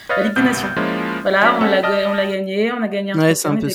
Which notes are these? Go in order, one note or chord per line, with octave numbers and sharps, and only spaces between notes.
B4 C#5 D#5 F5 F6 A6
G1 C2 B2 B3 G6
F3 G#3 A#3 C#4 E4 F4
F#3 A3 C#4 D5 E5 B6
C4 C#4 A4 F#5
D5 D#5 A5 F6